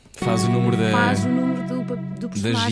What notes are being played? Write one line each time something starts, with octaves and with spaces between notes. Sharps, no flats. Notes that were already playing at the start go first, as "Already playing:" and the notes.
C#3 F#3 E4 F#4